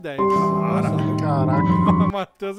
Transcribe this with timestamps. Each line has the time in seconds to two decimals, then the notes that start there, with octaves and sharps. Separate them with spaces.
0.18 G3 C6
0.36 E3
0.52 G3
0.69 A2
0.86 D#3
1.02 D#3
1.19 D#3
1.36 G2
1.53 F2 B5
1.69 F#3 C6
1.86 F#3 C#6